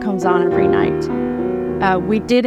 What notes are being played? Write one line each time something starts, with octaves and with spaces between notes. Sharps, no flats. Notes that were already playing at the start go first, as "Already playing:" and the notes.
Already playing: B3 F#4
F#3 F4 G4
D#2 F4 G4
D#3
B3
F#3
D#2
D#3